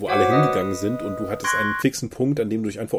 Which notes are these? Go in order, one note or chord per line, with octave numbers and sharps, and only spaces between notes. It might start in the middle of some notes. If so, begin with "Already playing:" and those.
F#4 C5 C#5 F#5 D6
B4 D#5 D#6 B6
C6 C#6 F#6 G#6 A#6 D7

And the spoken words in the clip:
wo alle hingegangen sind und du hattest einen fixen Punkt, an dem du dich einfach